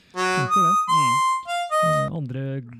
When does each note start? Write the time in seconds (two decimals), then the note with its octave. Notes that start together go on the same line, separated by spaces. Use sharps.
0.17 F#3
0.49 D#6
0.89 C6
1.48 F5
1.72 D#5